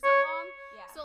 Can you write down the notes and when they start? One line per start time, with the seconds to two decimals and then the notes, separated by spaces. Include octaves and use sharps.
0.04 C#5